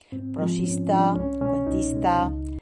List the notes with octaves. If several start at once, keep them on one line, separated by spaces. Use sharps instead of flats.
G#2 C4
F3 G#3
G#2 C#4
F3 G#3 D4
C2 C#4
B2 G#3 C#4
C2 D#4
B2 G#3
C#2